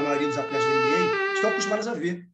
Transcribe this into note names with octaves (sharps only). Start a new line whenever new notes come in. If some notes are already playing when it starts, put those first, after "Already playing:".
Already playing: A4
A4
G4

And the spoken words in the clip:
maioria dos atletas da NBA, estão acostumados a ver.